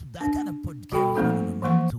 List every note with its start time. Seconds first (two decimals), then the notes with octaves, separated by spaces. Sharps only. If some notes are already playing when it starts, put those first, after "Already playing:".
0.21 D4
0.92 G3 F#4 A4 G5 B5
1.15 F3 A3 A#3 C4 D#4 A4
1.62 E3 F3 A#3 C#6